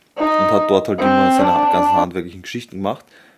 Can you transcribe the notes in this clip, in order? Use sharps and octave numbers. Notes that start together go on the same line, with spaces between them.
D#4
C4
D4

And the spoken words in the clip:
und hat dort halt immer seine ganzen handwerklichen Geschichten gemacht.